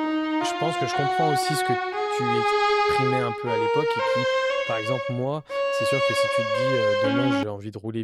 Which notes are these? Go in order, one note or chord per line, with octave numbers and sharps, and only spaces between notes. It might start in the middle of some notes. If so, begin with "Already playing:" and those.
Already playing: D#4
F4
F#4
F#4
G#4
A#4
C5
C#5
C#5
C5
C#4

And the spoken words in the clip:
pense que je comprends aussi ce que tu primait un peu à l'époque et qui, par exemple, moi, c'est sûr que si tu te dis demain j'ai envie de rouler